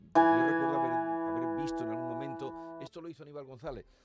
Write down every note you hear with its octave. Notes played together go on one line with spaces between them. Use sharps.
E3 G#5